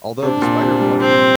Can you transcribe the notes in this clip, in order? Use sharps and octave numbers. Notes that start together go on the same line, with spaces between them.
C3 D4
A#2
C3
G3
F3 C4